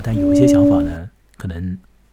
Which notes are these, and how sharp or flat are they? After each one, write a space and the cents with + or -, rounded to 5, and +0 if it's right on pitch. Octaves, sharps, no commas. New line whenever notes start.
D4 -40